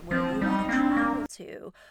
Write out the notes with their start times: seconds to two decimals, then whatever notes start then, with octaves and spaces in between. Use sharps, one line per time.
0.11 F3 C4
0.41 G3 D#4
0.69 A#3
0.73 C4 D4
0.97 A#3